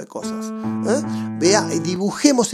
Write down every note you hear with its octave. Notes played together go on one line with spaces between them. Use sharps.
A3
A2
A2
E3